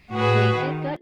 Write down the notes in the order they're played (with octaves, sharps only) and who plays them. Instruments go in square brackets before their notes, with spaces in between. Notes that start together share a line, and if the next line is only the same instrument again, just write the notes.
[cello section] A2 F#4 G#4 B4
D#3